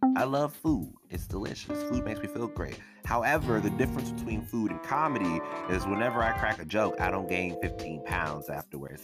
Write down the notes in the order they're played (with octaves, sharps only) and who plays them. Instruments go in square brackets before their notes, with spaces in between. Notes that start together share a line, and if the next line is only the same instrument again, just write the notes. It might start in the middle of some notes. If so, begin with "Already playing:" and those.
[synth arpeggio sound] C4
[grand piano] D4
[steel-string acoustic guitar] D#2 A#2 A#3 F#4
[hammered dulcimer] E3
F#3
D3
D4
E3
D5
C4
F5
G5
G4
[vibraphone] E4 A4 B4 C5 F5